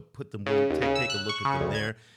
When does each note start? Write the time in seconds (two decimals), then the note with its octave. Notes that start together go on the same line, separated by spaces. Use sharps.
0.46 C#3
0.70 D#2
0.82 C#3
0.95 E6
1.10 F#6
1.29 C#6
1.45 C#3
1.60 D2
1.75 G#6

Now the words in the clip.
put them. We'll take take a look at them there.